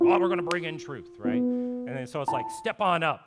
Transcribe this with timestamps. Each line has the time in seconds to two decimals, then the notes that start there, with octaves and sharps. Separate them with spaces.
0.01 F4
1.25 B3
2.28 A5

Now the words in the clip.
Well, we're going to bring in truth, right? And then so it's like, step on up.